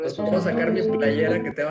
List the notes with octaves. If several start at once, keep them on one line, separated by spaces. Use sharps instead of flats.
G#3
F3
A#3
A3
C4
A2
B3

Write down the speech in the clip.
pues eso. ¿Puedo sacar mi playera que tengo